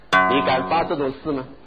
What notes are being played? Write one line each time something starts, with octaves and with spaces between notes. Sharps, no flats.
F#2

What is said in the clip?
你敢发这种誓吗？